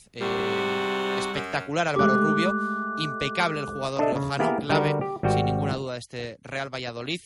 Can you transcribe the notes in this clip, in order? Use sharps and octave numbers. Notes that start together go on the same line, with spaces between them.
G#2 C3 G3 F#4
F#2
G#3 A3 G4 D6 F#6
D4 A4 D#5 E5
C#3
A#3 B3 E4 G4 G#4 A#4
D3 G3 F#4 A#4 B4
G4
G#1 G3 F#4 G5